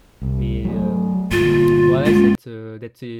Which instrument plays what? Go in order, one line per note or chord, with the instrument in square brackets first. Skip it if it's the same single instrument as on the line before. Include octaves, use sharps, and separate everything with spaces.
[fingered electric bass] C2
F#3 A3
[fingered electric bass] G1 A#2 [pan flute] F4
[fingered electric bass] G#3 A#3 C#4 [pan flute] F4